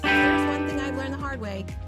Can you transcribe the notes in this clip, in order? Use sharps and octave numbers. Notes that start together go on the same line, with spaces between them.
D4 G4 A4 B4